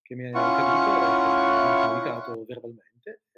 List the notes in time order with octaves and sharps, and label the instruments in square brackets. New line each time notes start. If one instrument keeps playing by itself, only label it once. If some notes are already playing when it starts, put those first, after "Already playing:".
[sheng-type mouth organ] C#4 E4 F4 F#5 C#6